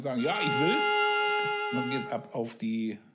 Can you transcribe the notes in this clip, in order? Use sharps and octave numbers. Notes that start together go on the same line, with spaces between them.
G#4 F6